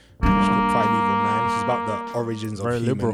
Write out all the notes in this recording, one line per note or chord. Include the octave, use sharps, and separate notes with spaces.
G3 A#3 D4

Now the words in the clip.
uh, which is Oh. called Primeval Man. This is about the origins Very of human liberal.